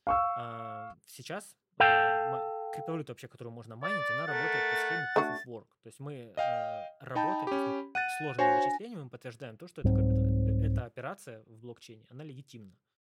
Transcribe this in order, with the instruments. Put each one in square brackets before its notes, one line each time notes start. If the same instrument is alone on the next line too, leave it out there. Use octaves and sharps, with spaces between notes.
[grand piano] F5 C#6 E6
[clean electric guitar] A4 F5 G5
[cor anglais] D5 [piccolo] A6
[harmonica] A3 A#4 [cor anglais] F#5
[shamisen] A3 D4 F#4
[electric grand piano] D#5 F5 G5
[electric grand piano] D#4 G5 A5 [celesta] B5
[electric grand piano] C#4 G4
[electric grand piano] F#5 F#6 A6 [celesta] D#7
[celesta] D4 G#5 A#6 [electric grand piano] F#4 C5 C#5
[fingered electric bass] C2 G#2 F#3 C4